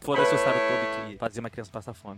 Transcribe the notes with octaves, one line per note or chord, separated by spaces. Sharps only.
A2 E4 B4 C#5 B5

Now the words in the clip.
Foda-se o Sarutobi que fazia uma criança passar fome.